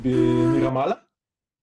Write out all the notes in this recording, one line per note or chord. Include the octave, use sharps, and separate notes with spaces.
E4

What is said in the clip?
מרמאללה,